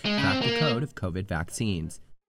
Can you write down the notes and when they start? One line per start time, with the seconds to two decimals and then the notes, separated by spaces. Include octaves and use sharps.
0.06 G#3
0.18 C#3
0.30 C4
0.42 A#3